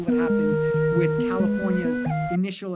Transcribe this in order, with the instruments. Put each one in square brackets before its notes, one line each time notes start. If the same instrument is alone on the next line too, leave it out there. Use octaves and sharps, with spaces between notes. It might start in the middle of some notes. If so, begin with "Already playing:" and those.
[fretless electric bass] B3 [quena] A#4 B4
[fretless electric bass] G#3
D#3
D#3
D#3
B3
[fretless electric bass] G#3 [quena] B4
[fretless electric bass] G#3
B3
[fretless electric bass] D#3 [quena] F5 G#5